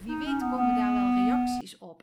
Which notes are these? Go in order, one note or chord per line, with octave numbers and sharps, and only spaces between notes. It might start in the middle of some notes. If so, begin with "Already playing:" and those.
D#4
C#4
B3
B3